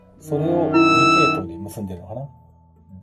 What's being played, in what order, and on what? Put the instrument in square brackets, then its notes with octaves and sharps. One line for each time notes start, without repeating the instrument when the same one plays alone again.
[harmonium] F#2 D#3
[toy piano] E4 [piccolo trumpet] E6